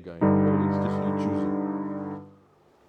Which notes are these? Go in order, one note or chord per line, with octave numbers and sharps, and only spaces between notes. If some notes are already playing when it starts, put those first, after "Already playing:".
G2 D3 G3 D#4